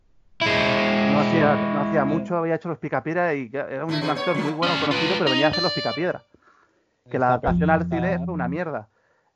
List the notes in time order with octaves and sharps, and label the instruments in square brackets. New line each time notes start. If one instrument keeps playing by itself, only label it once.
[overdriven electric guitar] G#3 E4
[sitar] D#2 A#2 E4
C3 E3 G#4
B3 C#5
F3 A#3
[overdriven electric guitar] C#4 D5
F4 B4
D#4
D5
[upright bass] F2 F3